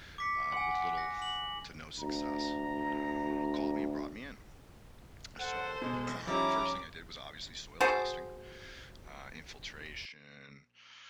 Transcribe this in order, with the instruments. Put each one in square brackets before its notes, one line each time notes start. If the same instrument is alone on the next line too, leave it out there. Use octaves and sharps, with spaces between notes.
[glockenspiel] D6 B6 C#7
[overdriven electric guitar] F#5 [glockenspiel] G#5 C6
[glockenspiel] A#6
F#7
[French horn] D2 [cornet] A#5
[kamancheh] A4 [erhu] C5 [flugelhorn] F#5
[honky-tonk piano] B2 [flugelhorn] G#3
[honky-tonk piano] F3 G3 D#4 [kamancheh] C#4 A#5 [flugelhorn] E4 [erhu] D6
[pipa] F#4 G#4 A4 C5